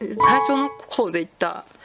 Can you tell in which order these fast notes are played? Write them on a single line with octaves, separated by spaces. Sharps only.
A4 B5 C#6 G#5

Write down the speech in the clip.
最初の方で言った、